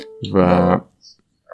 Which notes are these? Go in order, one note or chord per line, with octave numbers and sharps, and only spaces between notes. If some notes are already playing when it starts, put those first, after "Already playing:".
Already playing: A4
D3 G3 A#3 C#5
C5
B4